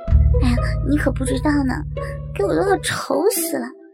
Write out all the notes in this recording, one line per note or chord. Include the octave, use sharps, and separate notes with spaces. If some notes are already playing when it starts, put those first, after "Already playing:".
A1 D2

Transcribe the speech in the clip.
哎呀，你可不知道呢，给我都要愁死了。